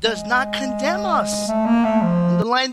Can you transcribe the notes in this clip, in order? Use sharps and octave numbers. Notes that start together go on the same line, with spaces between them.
G#3
A3
A#3
A3
F3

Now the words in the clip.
does not condemn us. Underline